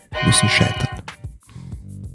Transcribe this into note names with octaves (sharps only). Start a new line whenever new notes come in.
F#4 D#5 G5 C6 F#6 A#6